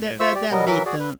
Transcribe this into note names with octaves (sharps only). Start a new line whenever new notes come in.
F4 C5 E5 C#6 E6
G4 D5
B2 F#3 G3 B3 A#4 D#5
E3 F#3 A#4 E5
F#4 G#4 D5
B4